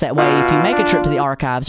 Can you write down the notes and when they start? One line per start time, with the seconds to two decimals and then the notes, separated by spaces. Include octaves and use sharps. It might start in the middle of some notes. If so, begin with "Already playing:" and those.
0.18 B2 F4
0.72 D4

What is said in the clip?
That way, if you make a trip to the archives